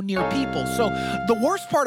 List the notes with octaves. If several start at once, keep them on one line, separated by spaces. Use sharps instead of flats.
C2 D#4 A4 C#5 F5 G#5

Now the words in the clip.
near people. So the worst part